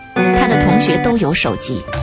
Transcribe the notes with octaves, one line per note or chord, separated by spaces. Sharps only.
F#3 B3
B3
D3 B3
B3
B3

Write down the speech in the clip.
他的同学都有手机，